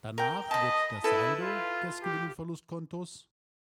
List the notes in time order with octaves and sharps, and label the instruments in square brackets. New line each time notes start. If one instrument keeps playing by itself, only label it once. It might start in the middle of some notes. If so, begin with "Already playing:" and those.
[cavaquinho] A#4 G5
[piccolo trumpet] D#5 [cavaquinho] A5 B5
[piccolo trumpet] E4 [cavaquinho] A4 B4
[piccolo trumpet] F4
G4